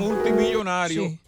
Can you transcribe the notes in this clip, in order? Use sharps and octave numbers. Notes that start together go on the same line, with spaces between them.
A3 F#4 G#4 A#4 B4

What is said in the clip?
multimillonario Sí.